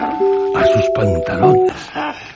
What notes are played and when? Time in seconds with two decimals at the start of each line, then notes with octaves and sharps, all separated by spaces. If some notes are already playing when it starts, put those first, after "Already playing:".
Already playing: D4 F#5 A5
0.20 G4
0.61 F#4 E5
1.02 B4
1.43 F#4 F#5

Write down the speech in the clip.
a sus pantalones.